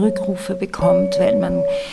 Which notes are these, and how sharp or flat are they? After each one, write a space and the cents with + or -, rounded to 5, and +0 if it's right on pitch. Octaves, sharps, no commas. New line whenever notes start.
C#5 -25
C#5 +30